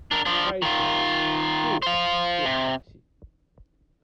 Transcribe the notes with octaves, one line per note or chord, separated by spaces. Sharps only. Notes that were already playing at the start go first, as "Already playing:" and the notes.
D4 A#4
F3 D4
D#3 F4
C5 F5
C3